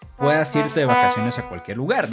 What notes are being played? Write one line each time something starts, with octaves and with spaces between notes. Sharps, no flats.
B3
A3
B3